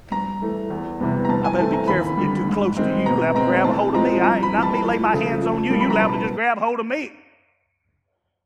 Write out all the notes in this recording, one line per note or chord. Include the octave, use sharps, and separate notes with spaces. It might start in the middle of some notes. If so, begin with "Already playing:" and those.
G2 A#5
E3 A3
E2
C3 E3 G3 B3
A#5
G2 A5
G#5
E3 A3 C4 A5
A#5
D#2 B5
D3 G3
G#2
D#3 G#3 C4
B2 A#5
G#3 C4 A#5
A2 A5
F3 G#3 C4 A#5
G2 A#5
B5
E3 G3
A5
F2
C#3 F3 A3
F2
C#3 E3 G3 A#3
B5
A#5
B2 A5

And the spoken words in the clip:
I better be careful, get too close to you. You liable to grab a hold of me. I ain't not me lay my hands on you. You liable to just grab hold of me.